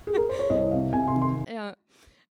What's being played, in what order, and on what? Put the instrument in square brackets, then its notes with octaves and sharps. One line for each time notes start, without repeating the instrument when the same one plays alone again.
[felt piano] G#4
A#4
C5
C#5
C2 D#5
C3 F5
C3 G#5
C6
D#3
C6